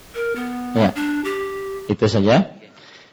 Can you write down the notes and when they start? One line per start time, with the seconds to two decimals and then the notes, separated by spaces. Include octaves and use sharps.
0.15 A#4
0.36 B3
0.95 D4
1.24 G4